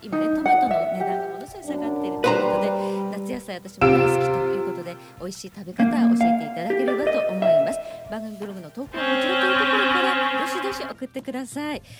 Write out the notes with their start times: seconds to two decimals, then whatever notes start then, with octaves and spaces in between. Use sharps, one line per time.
0.12 D#4
0.46 F#5
0.71 E5
1.00 G4
1.65 F#2 D4
2.24 G3 B4 C5 A#5
3.81 C3 F4 E6 D7 E7
5.80 A#3
6.21 F5
6.70 G4
6.88 D5
7.07 D#5
7.42 E5
8.95 C4 C#4